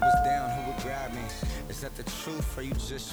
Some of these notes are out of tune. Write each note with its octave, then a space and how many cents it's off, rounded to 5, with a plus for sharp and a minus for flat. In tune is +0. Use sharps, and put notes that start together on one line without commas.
F5 +40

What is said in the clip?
was down, who would grab me? Is that the truth, or you just